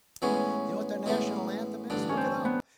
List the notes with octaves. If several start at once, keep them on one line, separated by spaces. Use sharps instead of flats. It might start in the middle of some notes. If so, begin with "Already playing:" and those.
A2 E3 G#3 B3 C#4
A2 E3 G#3 B3
A1 G2 D3 D4
C#4
C4
B3